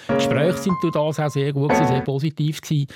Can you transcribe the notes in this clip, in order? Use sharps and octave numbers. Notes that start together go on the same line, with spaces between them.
C#3 G#3 A#3 C#4
C6
F2 A3 B3 F#4 C#5 C#7